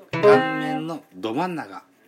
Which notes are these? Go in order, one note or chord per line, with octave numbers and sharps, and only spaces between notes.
E3
G#3
C4